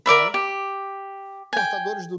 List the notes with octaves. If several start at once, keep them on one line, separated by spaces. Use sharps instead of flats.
A#4 D5 E5 B5
G4
G5 G#5